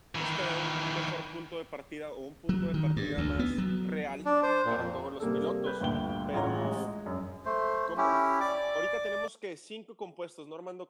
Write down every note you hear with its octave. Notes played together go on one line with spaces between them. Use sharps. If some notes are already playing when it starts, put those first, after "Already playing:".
D#3 E3
F#3
D#3
G2
D2
B3
F#3
D4
C5
A#2
F2
C3 G3 A#3 G#4 A4
B4 G6
G1 D2 A#2 G5 G7
A1 F4 F#5 A#5
G#3
F#2
A3 C5
C#4 E4 G4
D5 D6